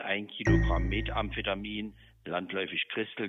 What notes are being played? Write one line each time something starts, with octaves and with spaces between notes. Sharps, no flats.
A1 A2 A#6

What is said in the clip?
ein Kilogramm Methamphetamin, landläufig Christel